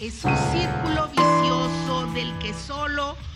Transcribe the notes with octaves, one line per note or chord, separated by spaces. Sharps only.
D#1 C#2 D#7
E3 D4 C6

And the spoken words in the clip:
Es un círculo vicioso del que solo